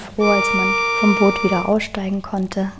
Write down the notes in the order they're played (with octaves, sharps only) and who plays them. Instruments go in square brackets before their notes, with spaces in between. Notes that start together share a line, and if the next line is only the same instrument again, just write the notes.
[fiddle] A#4 D6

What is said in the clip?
froh, als man vom Boot wieder aussteigen konnte.